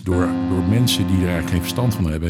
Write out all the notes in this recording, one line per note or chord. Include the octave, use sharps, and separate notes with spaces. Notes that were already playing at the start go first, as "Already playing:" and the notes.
F2 G#2 F3 C4